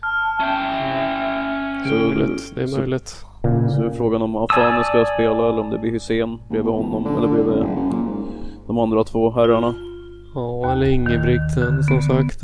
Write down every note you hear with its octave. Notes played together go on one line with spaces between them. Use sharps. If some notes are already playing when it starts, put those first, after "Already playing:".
A5 F6
C#4 E5 G5
A4 D7 G7
A#2 C#3
D5 G#5 A5 D#6 E6
D#2
B2
F2
D#2
D3
D3
C2
A1
F#1
F#2
A#2
G#2
F4
D#2
D#3
D3
B3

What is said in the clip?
Ja, det är Så möjligt. du- Det är så- möjligt. Så är frågan om Afane ska spela eller om det blir Hussein bredvid honom eller bredvid de andra två herrarna. Ja, eller Ingebrigtsen som sagt.